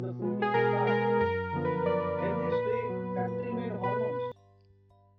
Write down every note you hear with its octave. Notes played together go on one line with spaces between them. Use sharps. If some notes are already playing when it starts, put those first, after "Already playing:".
Already playing: B2
G#3 B3
G#4
B2 A#4
G#3 B3 A#4
F#2 A#4
D3 F3 B3
B4
F#2 D5
D3 F3 B3 B4
A#2 B4
F#3 B3
A#2
F#3 B3
B2 B4